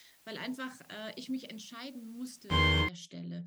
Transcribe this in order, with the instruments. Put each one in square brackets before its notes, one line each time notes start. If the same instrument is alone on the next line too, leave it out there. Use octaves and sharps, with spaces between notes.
[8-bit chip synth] E2 D#3 [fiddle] C6